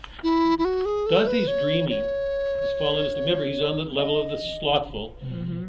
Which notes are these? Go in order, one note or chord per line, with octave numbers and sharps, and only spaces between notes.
E4
E4
F#4
G#4
A4
B4
C#5
C#5
D#5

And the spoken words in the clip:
Dante's dreaming. He's fallen asleep. Remember, he's on the level of the slothful. Mm-hmm.